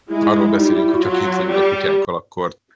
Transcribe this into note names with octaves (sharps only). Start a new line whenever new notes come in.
G#3 E4
E4
E4
G3 D#4
F4
E4
E4
F#4
F#3 F4
G3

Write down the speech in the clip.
arról beszélünk, hogyha kint vagyunk a kutyánkkal, akkor